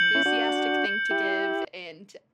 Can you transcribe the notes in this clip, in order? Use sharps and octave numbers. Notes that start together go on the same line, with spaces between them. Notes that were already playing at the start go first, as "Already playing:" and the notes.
Already playing: G6 C#7 F#7
C#4 E4
D4 F#4
E4 G4